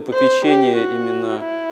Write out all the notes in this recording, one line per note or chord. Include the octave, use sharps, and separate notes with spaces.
C5
G4
F#4
E4